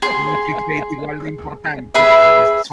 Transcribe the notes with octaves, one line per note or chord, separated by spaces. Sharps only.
G#4 C6
G#4 B4 E5